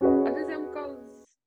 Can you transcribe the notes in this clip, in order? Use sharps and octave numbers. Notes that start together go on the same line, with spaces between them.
C#4 F#4 G#4 B4 D#5